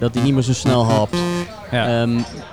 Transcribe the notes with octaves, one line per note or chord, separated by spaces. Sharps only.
A#2
A#2
C3
F3